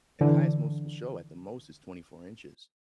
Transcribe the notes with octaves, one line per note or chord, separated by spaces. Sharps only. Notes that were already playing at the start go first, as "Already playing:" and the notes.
D3 E3